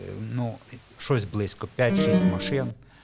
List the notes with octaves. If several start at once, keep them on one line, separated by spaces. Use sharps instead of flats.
G3
D#3
G3
F#3
D4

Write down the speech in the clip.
ну, щось близько 5-6 машин.